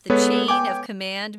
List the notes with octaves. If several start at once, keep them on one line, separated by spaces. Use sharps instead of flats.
G#3 B3 A4 B4 C#5
G5 G#5 D6